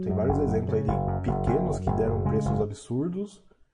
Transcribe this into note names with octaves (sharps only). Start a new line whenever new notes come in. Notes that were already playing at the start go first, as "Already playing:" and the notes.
Already playing: F#3
F#2
F#1
F#2
C#3
F#1
F#2
F#1
F#1
F#2
F#1
F#1
C#3 G#3
F#1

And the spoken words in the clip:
Tem vários exemplos aí de pequenos que deram preços absurdos